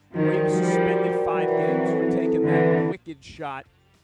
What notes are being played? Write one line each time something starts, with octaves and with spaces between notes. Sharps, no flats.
D#3 F3 F#4
A#4 D5 G5
F3 G3 F#4
A#4 D5 G5
F#4
A#4 D5 G5
E3 F#3 F#4
A#4 D5 G5
C4
E4 A4
C4
E4 A4
D3 E3 C4
E4 A4